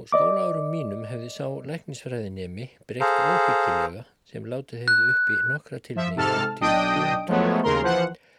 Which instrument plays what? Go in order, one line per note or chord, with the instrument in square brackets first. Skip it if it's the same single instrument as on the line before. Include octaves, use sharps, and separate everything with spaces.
[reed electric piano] D5 D#5 D6
[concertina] G#4 A4 C5 F5 A#5
[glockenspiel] F#6
[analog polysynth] F3 E5
G#2 C3 A4 A5 F6
B1 D4 D#5 G5 D#6 D7
F3 F#3 G#3 A3 B3 C#5
D#2 C#3 A#4 A#5 C6
E3 F3 C5 F#5